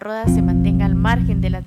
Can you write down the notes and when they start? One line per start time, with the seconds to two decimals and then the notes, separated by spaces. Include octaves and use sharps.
0.24 F#1 B1 F3 C4